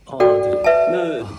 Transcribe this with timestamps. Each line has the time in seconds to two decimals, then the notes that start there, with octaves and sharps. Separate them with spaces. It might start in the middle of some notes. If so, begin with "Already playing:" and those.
0.20 F#4 A4 D5 G5
0.64 B4 E5 A5